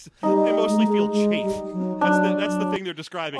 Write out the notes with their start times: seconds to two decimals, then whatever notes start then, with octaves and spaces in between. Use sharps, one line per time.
0.23 G3 D#4
0.69 G#3
0.77 A3
0.86 G#3
1.12 G#3
1.42 G3
1.72 F#3
2.01 F#3 D4
2.46 F#3